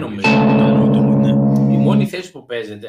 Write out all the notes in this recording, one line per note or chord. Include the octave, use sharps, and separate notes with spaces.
C#2 A3 A5